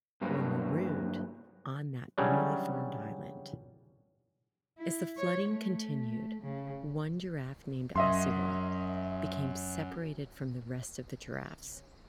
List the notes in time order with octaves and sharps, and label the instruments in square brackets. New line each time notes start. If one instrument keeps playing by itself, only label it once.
[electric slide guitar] G2 F#3 A#3
[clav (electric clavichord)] C#3 E3 F#3 G3 C#4 D4
[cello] E4
C#5
A3
C#3
[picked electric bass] F#2 [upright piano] D#5 E5 C6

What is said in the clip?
were marooned on that newly formed island. As the flooding continued, one giraffe named Asiwa became separated from the rest of the giraffes,